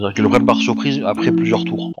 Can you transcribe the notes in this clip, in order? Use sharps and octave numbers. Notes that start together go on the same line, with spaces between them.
A3 C#4
F3 E4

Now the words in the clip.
dire, qui le prenne par surprise après plusieurs tours,